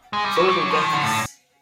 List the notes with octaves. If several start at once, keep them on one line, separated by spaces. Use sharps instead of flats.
G#3
G3
F#3
G3
F#3
F3
D#3
D3
A2